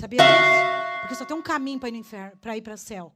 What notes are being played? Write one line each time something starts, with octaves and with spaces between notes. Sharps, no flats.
F#4 E5 F5